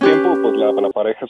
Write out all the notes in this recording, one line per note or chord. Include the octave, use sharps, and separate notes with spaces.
C#4 G4 B4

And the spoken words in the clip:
tiempo, pues la, la pareja